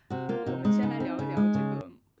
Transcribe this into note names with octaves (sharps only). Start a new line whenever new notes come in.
C3 F#4
A#3 F4
C3 D#4
G#3 D#4
C#3
C4
C#3
G#3
C#3